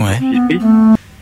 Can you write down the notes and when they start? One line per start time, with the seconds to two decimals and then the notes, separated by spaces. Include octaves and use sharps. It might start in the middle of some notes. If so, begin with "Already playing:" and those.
0.20 C4
0.33 B3
0.60 A3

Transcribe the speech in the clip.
Ouais. blanchisserie,